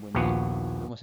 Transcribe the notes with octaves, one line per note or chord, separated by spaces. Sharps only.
A#1 D#2 F3 B3 F#4 F#5